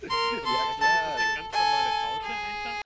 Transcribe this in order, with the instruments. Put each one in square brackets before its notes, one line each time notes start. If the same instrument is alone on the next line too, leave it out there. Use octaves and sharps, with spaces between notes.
[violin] A#4 [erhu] C6
[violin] A4 [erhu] C6
[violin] A4 [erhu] A5
[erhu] A5
[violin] A4 [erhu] G#5
[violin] G#4